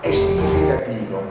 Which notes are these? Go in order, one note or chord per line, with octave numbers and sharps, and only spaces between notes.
F1 G4
F1
D#2 G4
D#3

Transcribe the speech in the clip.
è significativo.